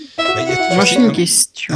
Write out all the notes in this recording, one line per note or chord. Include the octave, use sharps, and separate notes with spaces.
E4 E5
F#4
E4
F#4 F#5
E4
C#5
B4
C#5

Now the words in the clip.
Bah, y a, Moi, j'ai une un- question.